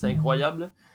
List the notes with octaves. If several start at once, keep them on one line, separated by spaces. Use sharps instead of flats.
G#3
C#3
D#3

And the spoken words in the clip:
C'est incroyable.